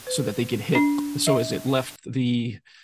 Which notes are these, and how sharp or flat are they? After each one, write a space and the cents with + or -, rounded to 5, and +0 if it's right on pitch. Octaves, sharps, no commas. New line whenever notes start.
B4 +45
D4 -25
E5 -45